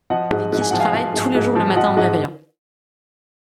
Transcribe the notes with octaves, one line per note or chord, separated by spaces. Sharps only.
F3 D#5 F#5
G#2
G#2
G#5
F3 F#5
F5 G#5
F3
G#2
G#2
F3
F3 D#5 F#5
G#2 D#5 F#5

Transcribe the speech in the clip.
avec qui je travaille tous les jours le matin en me réveillant.